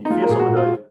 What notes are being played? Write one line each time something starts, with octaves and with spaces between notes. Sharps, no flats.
D#4
G#3 F4
A#4
A#2 G#4
F#4
A#2
F4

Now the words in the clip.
die veselbedryf